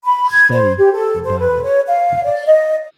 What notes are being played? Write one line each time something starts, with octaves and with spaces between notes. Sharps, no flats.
B5
G#6
C5
G4
A4
C5
B4
C#5
F5
D5
D#5